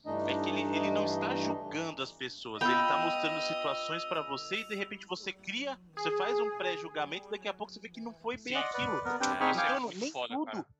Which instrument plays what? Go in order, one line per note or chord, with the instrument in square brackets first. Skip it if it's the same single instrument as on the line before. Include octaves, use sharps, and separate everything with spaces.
[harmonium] G2 E3 A3 D4 D#4 D#5
[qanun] B3 F4 [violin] D#5 [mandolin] G5 [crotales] E6 F7
[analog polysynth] G#4
[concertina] D5 D#5 F#5 C6
B4 D5
B3 A#4
C4 D4 G4 B4 C5 G5
C4 D#4 G#4 B5 C#6 F6
F5 G5 G#5 D6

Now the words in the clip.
é que ele, ele não está julgando as pessoas, ele está mostrando situações pra você e de repente você cria, você faz um pré-julgamento e daqui a pouco você vê que não foi bem Sim. aquilo. É. Isso é então muito nem foda, tudo, cara.